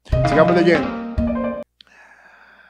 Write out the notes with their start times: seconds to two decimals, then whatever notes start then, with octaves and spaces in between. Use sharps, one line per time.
0.12 C3 D#5
0.24 D#3 F5
0.31 G3
0.36 F3 D#5
0.48 G3
0.75 C4
0.83 A#3
1.17 A#3 D#5
1.27 D5
1.35 C5
1.44 D5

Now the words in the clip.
Sigamos leyendo.